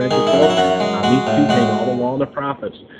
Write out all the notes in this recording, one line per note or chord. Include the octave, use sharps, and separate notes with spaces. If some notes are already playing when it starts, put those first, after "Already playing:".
Already playing: G#3
D#3 G#4
E4
F#2
F#4
E4
F#2 F#4
G#3
G#3 F#4
A2
G#3 F#4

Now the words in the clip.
as yourself. On these two hang all the law and the prophets.